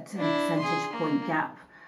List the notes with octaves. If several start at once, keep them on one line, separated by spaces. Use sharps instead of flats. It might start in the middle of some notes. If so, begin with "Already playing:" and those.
D4 E4
G#4 C6
A#3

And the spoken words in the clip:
10 percentage point gap